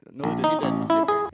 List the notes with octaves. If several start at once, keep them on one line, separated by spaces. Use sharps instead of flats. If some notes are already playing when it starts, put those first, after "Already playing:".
A#1
D#4
A1
E4
G#4